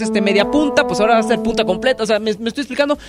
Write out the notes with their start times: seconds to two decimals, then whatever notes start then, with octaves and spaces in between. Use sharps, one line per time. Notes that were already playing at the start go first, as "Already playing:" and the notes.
Already playing: A3
0.39 B3
1.11 A3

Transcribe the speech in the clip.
este media punta pues ahora vas a ser punta completa. O sea me, me estoy explicando.